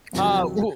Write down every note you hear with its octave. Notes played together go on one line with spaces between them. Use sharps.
F2 C3 D#3 F#3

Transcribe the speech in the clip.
Uh,